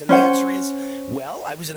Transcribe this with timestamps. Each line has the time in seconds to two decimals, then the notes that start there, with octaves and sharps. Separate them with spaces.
0.09 C#4 C5 F#5